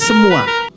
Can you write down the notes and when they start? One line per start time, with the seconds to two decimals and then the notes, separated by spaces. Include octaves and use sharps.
0.01 A#4
0.30 B4
0.47 A#4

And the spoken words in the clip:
semua.